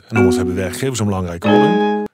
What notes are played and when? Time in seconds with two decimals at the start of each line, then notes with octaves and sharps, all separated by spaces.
0.16 B3 F#4
1.44 G#3 D#4 G#4 D5 G#5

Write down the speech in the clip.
En nogmaals hebben werkgevers een belangrijke rol in.